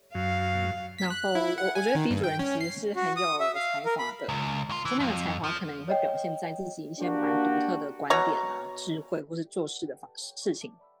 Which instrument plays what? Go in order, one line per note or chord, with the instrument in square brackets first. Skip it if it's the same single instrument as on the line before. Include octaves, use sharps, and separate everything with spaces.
[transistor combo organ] F#2 [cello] F5
[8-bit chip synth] B6
F#6
E4
F#5
G#5
D#3
G2
G5
C#4
C7
[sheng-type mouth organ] F#4
D#6
E5
F5
A#4
B5
[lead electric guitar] C#2
D#2 F4
E3
F2
F3
[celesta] C#5 D#5 G5
[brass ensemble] A#3 D4 F#4 G4
[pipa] B2 C#5 F#5 A#5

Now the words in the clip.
嗯，然后我我觉得 B 组人其实是很有才华的，就那个才华可能也会表现在自己一些蛮独特的观点啊、智慧或是做事的方事情、